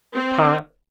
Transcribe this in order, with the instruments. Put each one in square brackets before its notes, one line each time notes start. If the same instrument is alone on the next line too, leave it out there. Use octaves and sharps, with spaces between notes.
[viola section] C4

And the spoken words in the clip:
他